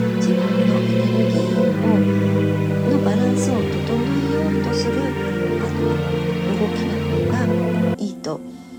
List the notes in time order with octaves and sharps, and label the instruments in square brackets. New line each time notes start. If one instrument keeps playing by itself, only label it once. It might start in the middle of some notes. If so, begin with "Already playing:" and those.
Already playing: [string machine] A#2 F#3 A3 B4
C5
B4
G#2 D#3 G3 B4
F2 D3 G3 A#4
F2 D3 F3 A3
G#2 F3 A3 B4